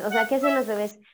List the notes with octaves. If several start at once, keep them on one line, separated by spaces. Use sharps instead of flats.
F#5
E5